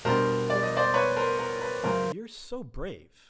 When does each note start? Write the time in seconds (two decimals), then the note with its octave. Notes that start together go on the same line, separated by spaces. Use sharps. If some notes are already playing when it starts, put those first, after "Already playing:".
0.05 B2 G3 B3 D4 A#4 C5
0.50 D5
0.63 D#5
0.77 C5 D5
0.94 B4 C#5
1.16 A#4 C5
1.39 A#4
1.62 B4
1.83 F#2 C#3 F#3 A#4 C5